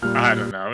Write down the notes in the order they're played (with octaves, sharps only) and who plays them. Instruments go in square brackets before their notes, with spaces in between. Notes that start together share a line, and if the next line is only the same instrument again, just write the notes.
[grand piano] A#2 G3 F6